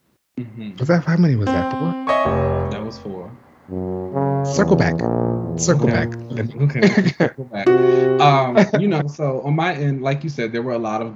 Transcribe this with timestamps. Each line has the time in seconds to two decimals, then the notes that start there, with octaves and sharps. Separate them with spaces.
1.47 C4
2.07 C#5 D#5 E5 G#5 C#6
2.25 F1 C#5
3.70 F#2
4.13 C#3
4.54 E2
4.98 A#1
5.43 E2
5.78 A#2
7.66 C3 F#4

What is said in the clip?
Mhm. Was that how many was that for? That was four. Circle back. Circle Okay. back. Okay, go back. Um, you know, so on my end, like you said, there were a lot of